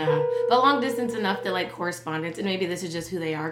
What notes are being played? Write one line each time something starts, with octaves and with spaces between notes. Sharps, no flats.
A#4 B4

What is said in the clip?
Yeah. But long distance enough that like correspondence, and maybe this is just who they are.